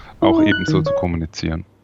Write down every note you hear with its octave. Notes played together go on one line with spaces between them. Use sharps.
E4
D#4
F#6
D#3
C#5